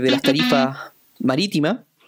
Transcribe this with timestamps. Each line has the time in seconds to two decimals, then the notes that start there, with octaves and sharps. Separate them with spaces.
0.09 C#4
0.25 C#4
0.39 B3